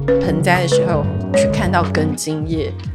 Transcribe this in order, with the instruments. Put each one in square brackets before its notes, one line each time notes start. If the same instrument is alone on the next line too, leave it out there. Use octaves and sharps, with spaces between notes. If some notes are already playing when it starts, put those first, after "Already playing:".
Already playing: [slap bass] C#3
[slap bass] C#4 [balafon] B4
[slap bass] F#3
C#3
C#3
[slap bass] G#3 [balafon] B4
[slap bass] D3
F#2
F#2
[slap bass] G#3 [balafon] C#5
[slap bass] D3
F#2
F#2
B3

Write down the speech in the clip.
盆栽的时候，去看到根茎叶，